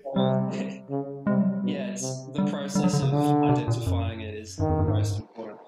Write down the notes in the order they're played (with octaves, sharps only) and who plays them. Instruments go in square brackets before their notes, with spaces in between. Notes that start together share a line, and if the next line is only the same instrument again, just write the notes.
[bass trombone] C3 [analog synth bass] G3
[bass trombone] C#3
[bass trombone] C3 [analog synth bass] G#3
[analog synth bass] G3
F#3
G3
[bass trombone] B2
C3
[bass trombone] D3 [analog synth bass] G3
[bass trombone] D3 [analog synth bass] G3
[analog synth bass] F#3
D3
C#3
[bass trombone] D3
[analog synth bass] C3
A#2
F#2
[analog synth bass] G2 [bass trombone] D#3
[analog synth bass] F2
G2
G#2